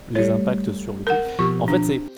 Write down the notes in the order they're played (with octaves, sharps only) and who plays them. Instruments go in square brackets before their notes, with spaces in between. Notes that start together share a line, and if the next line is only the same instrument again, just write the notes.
[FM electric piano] G3 A3 [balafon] C#5
[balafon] A#4 F#5
[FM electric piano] B2 F3 [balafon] G4 C#6
[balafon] D4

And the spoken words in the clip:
les impacts sur le truc. En fait, c'est,